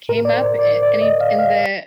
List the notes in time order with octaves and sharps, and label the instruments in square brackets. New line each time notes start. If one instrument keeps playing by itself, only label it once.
[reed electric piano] A2 A#4
D5
C5
D5
D5
D#5
F5
F5